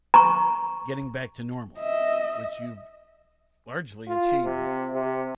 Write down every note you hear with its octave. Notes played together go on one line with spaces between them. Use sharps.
A#5 C#6
D#5 E5
F4
C3
C3